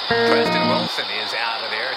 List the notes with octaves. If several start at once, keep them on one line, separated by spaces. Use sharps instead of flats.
A#2 A#3
D#4
F3 D#4
A#2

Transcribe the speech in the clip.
Preston Wilson is out of there.